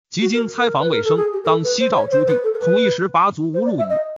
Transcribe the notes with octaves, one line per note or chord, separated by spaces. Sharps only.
F#4
A#4
A#4
B4
A#4
A4
G#4
G4
A#4
A4
B4
C5
C#5
C5
B4
A4
A#4
B4
C5
D5
E5
D#5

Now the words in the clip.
及今猜防未生，当西召诸地，恐一时拔足无路矣。